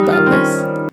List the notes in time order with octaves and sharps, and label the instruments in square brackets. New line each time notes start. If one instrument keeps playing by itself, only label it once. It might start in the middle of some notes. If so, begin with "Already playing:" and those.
Already playing: [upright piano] G3 [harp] D#4
[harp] F4
[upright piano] D#3
[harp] C4
C#4